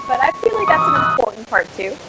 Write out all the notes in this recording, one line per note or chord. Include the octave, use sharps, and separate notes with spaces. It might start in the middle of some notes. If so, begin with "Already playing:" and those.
Already playing: C#6
C#6
D#6
E6
D#6 F#6